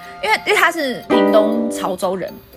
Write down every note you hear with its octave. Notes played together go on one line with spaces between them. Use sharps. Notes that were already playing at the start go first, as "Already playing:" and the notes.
D4 D#4 G4 B4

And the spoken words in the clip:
因为因为他是屏东潮州人，